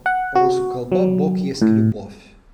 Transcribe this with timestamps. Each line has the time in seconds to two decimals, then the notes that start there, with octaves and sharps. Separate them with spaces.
0.06 F#5
0.35 F#4
0.92 F#3
1.62 A2